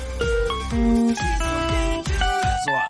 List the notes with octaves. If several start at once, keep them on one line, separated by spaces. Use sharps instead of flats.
A#4
C#6
A#3
G#5
E4
F#5
A5